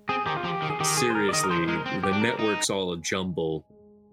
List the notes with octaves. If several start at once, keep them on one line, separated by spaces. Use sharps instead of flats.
C4 G#4
D#3 G4
F4
F3 G4
D#3
G#4
D#3 G4
G#4
C5
A#4
D5
D#3 D#5
A#4
F3 C5
G#3 A#4
C4
G4
D4
A#4
D#4